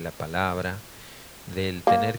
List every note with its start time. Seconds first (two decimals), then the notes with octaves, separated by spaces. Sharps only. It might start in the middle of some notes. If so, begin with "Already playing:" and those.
1.87 A#3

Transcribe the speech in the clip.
la palabra, del tener